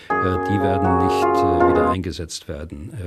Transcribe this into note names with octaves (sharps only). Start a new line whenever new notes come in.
F#2 G#4
F#2
C#3
F#3 F#4
F#2
F4
F#2
B2 F4
G#3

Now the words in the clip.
Die werden nicht wieder eingesetzt werden